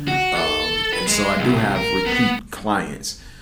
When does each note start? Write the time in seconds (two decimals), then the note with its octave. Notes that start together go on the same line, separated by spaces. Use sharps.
0.08 F#4
0.36 A4
0.93 B4
1.07 G#3
1.39 C2
1.76 A#4
2.06 B3